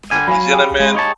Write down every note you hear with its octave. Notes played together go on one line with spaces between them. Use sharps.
D3 G3 G#5
F#3 F5 G#5 B5
G4 G#4
G#3
D#4 C#5 A5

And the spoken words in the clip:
Mr. Gentleman